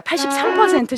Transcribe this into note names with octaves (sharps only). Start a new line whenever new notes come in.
C#4
F#4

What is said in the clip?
83%